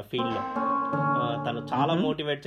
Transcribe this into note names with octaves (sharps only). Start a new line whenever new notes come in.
A#3 C4
A#3 C#4
D3 C#4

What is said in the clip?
ఫీల్డ్లో తను చాలా మోటివేట్